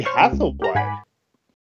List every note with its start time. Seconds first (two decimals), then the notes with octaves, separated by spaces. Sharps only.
0.05 C5 C#5 C6 C#6 F6
0.21 C3
0.33 C#2
0.62 G4 A#4 A#5
0.75 G#2 F#5 G#5 B5 D6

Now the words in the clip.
Hathaway.